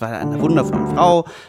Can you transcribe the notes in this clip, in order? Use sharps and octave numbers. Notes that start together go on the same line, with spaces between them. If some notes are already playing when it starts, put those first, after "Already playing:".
D3
D2
G3
D2
D3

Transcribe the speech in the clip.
weil einer wundervollen Frau